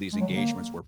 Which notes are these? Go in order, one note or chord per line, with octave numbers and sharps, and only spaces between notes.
G#3
F#3
D3
A#3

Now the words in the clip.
these engagements where